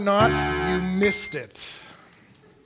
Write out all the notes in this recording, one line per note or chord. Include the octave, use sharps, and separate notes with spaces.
D2
C7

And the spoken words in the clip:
not, you missed it.